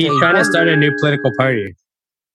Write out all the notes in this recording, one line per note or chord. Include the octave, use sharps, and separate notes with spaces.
D6
D#6
F6
G6
D4 G#6
G#4 G6
D4 G#6